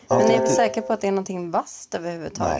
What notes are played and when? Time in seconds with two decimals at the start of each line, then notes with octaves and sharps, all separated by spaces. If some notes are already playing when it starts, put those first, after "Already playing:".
0.11 C3